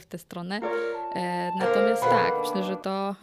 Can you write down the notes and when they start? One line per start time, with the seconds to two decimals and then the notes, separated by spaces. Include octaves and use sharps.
0.62 F4 A#4 C#5 D5
0.94 A5
1.60 D3 A#3 A#4 C5
2.02 B2 D#3 A#3 A4 F#5 B5
2.37 D4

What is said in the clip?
w tę stronę. E, natomiast tak, myślę, że to,